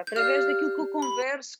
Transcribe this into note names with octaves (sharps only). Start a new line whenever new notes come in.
G6
G4 D5 F5 F6
B5